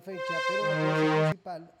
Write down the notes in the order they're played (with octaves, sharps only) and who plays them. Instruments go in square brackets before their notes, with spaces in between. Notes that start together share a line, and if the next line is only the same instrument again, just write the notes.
[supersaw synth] C5
D#3